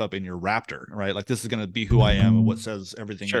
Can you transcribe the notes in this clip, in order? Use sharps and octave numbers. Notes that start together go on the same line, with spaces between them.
B2
F#2
G3
A2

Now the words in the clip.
up in your raptor right like this is going to be who i am and what says everything sure.